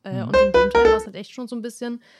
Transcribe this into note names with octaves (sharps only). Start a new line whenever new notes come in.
C5
B4
A#4
A4